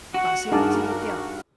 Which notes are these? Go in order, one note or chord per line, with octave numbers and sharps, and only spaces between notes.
F#4 F#5
G2 D#4 G#4 A#4 F#5 A5 D6